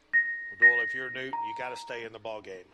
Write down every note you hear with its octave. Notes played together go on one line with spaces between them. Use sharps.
A#6
A#6
A#5